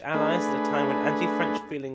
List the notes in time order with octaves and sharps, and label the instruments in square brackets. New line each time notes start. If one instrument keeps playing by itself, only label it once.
[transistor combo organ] A3 D4 G#4 B4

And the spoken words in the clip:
allies at a time when anti French feeling